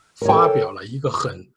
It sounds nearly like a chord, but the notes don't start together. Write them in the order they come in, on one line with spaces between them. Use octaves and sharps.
A#4 C#5 G5 A4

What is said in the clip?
发表了一个很